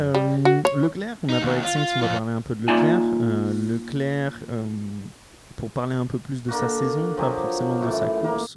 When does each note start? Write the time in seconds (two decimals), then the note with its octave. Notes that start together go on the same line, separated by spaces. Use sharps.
0.14 G3
0.45 F#4
0.65 C#5
1.30 D#4
1.42 D#2
1.63 F4
1.77 F4
2.01 F2 F4
2.68 A#3 D#4 F4 D5 E5 G#5
6.48 D3 A#3 F#4
7.17 F3 F#3 G4 G#4
7.80 F#2 A2 E3
8.24 A#3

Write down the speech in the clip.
Euh, Leclerc, on a parlé de Saints, on va parler un peu de Leclerc. Euh, Leclerc, euh, pour parler un peu plus de sa saison, pas forcément de sa course.